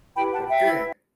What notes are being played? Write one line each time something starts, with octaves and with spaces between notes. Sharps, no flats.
E4 G4 B4 G5 B5
F#5 A5
E5 G5
E4
B4